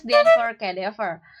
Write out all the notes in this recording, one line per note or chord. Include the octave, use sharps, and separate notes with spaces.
D5
E5